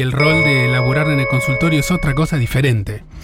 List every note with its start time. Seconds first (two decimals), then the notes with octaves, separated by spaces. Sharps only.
0.20 A4 C#5 D#5 C6 C#7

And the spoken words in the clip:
el rol de laburar en el consultorio es otra cosa diferente.